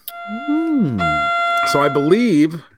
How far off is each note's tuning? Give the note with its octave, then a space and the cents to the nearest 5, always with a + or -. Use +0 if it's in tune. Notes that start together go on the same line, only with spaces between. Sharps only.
F5 -20
F5 -25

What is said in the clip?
Mm. So I believe